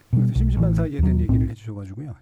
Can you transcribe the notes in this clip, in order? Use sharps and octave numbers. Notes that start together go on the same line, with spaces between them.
B2 G3
B1
A1 E3
D#2 F#3
B1 A2 C4